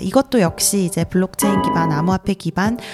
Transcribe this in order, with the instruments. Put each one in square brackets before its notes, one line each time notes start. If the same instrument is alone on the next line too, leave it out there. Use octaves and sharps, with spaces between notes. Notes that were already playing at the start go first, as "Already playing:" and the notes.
[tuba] G#1 [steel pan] C#4 G#4 C#5 [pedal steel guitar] B5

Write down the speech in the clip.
이것도 역시 이제 블록체인 기반, 암호화폐 기반